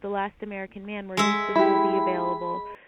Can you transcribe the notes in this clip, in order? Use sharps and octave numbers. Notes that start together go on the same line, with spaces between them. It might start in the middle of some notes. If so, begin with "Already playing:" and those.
G#3 E5
E4 G4 B5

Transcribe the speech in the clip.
The Last American Man, where Eustace will be available